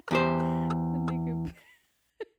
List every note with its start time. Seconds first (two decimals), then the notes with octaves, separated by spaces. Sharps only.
0.11 E2 G4 C5